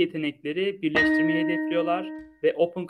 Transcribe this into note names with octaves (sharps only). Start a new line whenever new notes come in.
D#4 A#6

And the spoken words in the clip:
yetenekleri birleştirmeyi hedefliyorlar ve Open